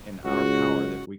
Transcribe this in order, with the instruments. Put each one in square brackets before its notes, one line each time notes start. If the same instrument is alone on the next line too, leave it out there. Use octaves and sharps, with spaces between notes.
[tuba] C#2 [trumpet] F#4